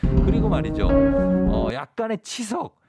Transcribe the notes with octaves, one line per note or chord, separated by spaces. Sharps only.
C3 A#3
C4
D#3
C4
C#4
F#3
G#3 D#4